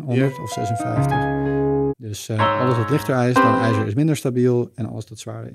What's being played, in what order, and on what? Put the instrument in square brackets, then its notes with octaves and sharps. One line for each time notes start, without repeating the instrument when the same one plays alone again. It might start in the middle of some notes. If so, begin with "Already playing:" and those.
[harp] B4
F5
D#4
C#2
G#5
G#4
[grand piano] G#2 C#5 A#5 E6 G7
C4 G4 B4 C5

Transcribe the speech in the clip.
100 of 56. Dus eh, alles wat lichter is dan ijzer is minder stabiel en alles dat zwaarder